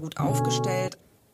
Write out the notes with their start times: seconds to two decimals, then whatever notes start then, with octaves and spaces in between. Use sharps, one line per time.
0.19 D3
0.24 C#4
0.28 B2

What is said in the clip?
gut aufgestellt.